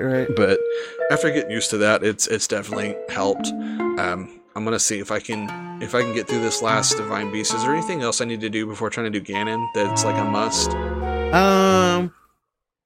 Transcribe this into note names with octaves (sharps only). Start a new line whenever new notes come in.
A#4
B4 E5 A6
B3 A4 B4 E5
C#4 F#5
A3 D4 F5
F4
A5
F3
C#5
G#4
C3
A4
B4
A3
A#5
A2 C#4 E5
D2 F3 G#4 B4
A#4 F#5
G2